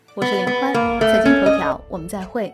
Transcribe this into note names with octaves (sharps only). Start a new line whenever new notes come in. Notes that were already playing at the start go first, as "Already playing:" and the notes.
B3
B3
A#3
A3
C#4
D#5